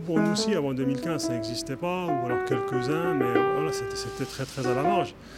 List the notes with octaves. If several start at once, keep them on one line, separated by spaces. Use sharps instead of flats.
G#3
A3
B3
E4
E4
F4
F#4
G4
F#4
F#4
F#4
G4
G4
F#4
F4